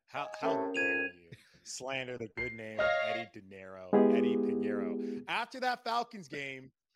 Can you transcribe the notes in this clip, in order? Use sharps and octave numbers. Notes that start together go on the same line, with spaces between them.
D#5 G#5
A2 C3 A3 C#4 A#4
F2 G#6 D#7 F7
C7
C#5 D#5 F5 F6 A#6
G#3 B3 E4 G4 G#4